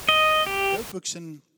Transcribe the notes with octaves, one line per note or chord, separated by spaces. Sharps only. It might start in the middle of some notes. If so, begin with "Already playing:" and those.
D#5
G4